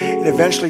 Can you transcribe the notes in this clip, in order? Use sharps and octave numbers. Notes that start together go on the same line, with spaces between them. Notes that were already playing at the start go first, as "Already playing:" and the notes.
Already playing: C#3 F#3 A3 F#4
C#3 F#3 B3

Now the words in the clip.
and eventually